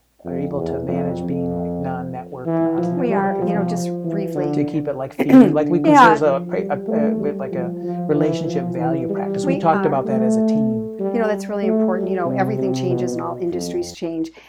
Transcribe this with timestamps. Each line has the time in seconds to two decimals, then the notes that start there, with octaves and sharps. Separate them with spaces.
0.25 F2
0.56 E2
0.88 F2
1.19 F2
2.46 E3
2.78 F3
3.09 G3
3.41 F3
4.04 E3
4.35 D3
5.30 D3
6.25 F3
6.57 G3
6.88 A3
7.19 G3
7.51 F3
7.83 F3
8.15 E3
8.47 F3
8.78 E3
9.10 G3
9.73 G3
10.05 A3
10.99 G3
11.62 A3
11.94 G3
12.25 C3
12.57 C3
12.89 B2
13.52 F2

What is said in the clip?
are able to manage being like non-network and out of network. We are, you know, will, just briefly. to keep it like feature, like we consider Yeah. a, a, a- like a relationship value practice. We, We talked are. about that as a team. you know that's really important you know everything changes and all industries change